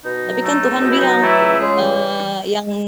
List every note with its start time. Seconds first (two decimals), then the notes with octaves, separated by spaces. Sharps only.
0.04 B2 D#4
0.24 F#3
0.43 A3 D#4
0.62 C#2
0.82 B2 D#4
0.90 E4
0.99 F#3 D#4
1.21 E3 A3 E4
1.40 C#2
1.59 C#3 G#3 G#4
1.79 E3